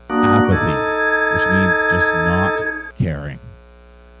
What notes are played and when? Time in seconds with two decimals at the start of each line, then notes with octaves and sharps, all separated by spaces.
0.10 A#3 D4 F#4 D#6
0.52 D#4 A4 G#6